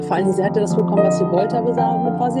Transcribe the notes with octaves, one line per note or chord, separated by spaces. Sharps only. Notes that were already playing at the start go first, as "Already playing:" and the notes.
Already playing: F2 D3
G3
F2
F2
D3 D#5
G3
F5
F2
F2 G5
D3 F5